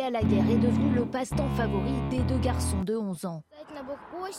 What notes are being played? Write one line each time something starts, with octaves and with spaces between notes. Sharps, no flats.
F#2 C3 A3 C#4
C#2 G#3
E2 B2